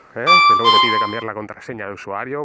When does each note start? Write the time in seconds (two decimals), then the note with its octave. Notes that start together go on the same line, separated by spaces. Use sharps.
0.27 D6
0.65 C6